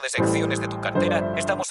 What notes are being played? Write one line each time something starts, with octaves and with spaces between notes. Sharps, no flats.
A1 A2 E3 G3 C5
G1 G2 D3 F3 C5
D5
E5
E5